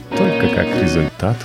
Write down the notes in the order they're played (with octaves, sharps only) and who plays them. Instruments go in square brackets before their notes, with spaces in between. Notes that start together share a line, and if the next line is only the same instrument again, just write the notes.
[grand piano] A#2 A#3 C#4 [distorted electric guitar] D#4
[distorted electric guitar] D#4
B3
D#4
[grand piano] B2 F#3 C#4 F#4